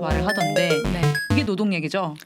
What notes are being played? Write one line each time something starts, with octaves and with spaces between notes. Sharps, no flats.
D2
A6
F5
C#5
A#4
G1
D3
G#6
G2